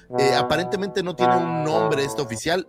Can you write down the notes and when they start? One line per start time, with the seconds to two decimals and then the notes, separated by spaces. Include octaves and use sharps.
0.12 B2
1.19 B2
1.72 A2